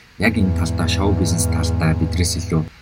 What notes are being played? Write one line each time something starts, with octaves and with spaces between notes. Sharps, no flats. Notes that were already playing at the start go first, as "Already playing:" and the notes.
E2 G#2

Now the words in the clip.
яг энэ талдаа шоу бизнес талдаа бидрээс илүү